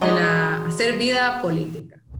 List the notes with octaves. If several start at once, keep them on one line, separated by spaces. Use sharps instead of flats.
F#3 G#3 D4 D#4 G#4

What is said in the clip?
De la, hacer vida política.